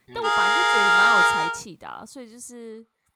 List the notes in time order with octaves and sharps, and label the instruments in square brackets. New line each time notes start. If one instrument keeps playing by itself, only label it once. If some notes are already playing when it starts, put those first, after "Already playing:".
[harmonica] G#4 A#4 F5